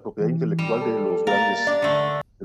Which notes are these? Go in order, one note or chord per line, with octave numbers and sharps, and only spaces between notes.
E3
G3
A4
A#3 A#4 A6
D4 D5
D3 A3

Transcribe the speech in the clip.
propiedad intelectual de los grandes de